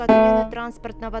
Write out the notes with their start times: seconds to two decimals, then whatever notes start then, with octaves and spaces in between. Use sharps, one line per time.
0.09 A3